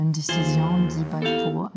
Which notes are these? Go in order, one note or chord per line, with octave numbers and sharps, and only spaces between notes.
D#2 E3 F4 G#4 C5
B3 E4 G4 A4 F5